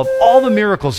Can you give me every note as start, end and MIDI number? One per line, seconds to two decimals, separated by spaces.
0.04 0.58 72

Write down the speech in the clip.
of all the miracles